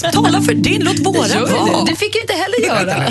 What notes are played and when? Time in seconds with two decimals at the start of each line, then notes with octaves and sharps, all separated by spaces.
0.13 A2 E3 A#3 D4
0.62 E4
1.58 E4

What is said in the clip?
Tala för din, låt våra Gör det? det fick jag inte heller Vänta göra.